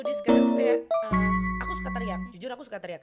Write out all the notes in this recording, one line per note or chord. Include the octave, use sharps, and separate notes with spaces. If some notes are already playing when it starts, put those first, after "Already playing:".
D5
A#3 C4 E4 A#4 C#5 D5
E5 D6
A1 F#3 C#6 B6